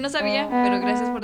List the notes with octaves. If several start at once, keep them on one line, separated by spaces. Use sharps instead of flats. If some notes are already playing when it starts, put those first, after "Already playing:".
G#3
B3
B3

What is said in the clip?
no sabía, pero gracias por